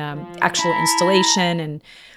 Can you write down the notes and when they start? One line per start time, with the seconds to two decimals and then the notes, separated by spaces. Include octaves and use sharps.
0.12 F3
0.59 E4 A5 A#5